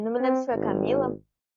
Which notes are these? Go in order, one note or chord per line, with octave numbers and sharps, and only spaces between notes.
C4
G#1